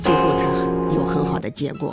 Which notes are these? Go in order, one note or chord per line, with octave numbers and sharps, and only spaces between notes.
F3 C#4 F#4 G#4 A#4 C5